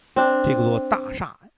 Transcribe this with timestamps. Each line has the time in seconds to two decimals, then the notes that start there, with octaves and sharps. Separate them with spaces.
0.16 C4 D4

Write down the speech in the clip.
这座大厦